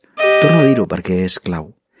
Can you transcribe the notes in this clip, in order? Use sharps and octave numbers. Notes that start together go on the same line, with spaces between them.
G4 D#5